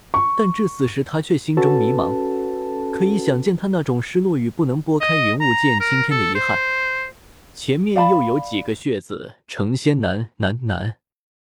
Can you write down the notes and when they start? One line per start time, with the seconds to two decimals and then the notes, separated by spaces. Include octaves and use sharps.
0.14 C#6
1.57 C#4 F#4 A4 B4 A5
5.01 D#5
5.40 A#5
5.80 A#4
6.11 A4
6.35 C5
7.96 D5 F5 A5 B5